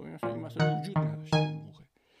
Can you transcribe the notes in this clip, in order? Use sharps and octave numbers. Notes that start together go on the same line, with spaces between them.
A#2
D#3 F#5
D#3
D#3 G#5